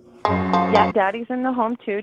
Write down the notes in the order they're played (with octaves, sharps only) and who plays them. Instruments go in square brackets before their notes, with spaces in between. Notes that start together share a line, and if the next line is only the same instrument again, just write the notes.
[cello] F#2 [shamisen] G#3
[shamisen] F3
F3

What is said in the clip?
Yeah, Daddy's in the home too.